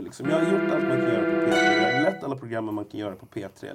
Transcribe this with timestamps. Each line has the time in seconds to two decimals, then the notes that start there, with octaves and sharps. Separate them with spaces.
0.25 E3 G3 F4
1.51 F#5 F#6 B6